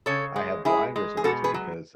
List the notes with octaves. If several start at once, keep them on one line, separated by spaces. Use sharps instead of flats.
C#3 A4 C#5
G#3
G#3 E4 G#4
G#3
G#4
B2 F#4 A4
G#4 B4
F#3